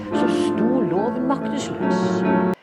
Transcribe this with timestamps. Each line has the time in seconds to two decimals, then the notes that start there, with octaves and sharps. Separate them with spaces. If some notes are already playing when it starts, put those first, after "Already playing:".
Already playing: G#2
0.11 F3 A3 D4 F4
0.32 G#2
0.54 F3 A3 D4 F4
0.75 E3
0.96 A3 C#4
1.17 E3
1.38 A3 C#4
1.60 A#2
1.80 F#3 A3 C#4
2.02 A#2
2.23 F#3 A3 C#4